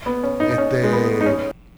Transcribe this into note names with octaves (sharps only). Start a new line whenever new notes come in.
B3
C#4
D#4
D#4
C#4
G#3
B3
D#4
C#4